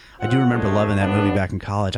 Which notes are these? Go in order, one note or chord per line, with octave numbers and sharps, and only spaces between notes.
A1 D#2 D3 C4 F4 F#5
C2 F#2 G#3 A3
D#2 B3 D4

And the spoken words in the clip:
I do remember loving that movie back in college.